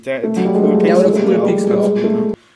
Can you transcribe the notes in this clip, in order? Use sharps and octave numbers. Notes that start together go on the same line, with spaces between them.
A3
F#3
G3
G#3
A3
G#3
G3
G3
G#3
A3
A#3
G#3
G3
G#3
G3
G#3
A3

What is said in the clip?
Der, die Google Pixel. Ja, oder Google ja Pixel auch, auch gut. Ne?